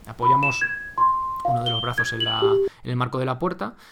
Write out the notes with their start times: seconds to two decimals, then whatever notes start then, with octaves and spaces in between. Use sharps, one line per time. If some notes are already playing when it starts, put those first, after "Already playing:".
0.22 B5
0.43 E7
0.61 G#6
0.98 C6
1.45 F5
1.66 G7
1.98 G#6
2.20 F#7
2.42 G4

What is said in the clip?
Apoyamos uno de los brazos en, en, el marco de la puerta